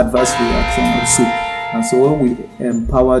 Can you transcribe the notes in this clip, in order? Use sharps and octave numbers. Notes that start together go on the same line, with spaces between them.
A4 A#4 F5 B5